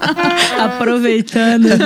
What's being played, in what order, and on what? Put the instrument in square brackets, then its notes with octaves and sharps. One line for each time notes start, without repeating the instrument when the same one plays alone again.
[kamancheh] F4
B3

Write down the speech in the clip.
Aproveitando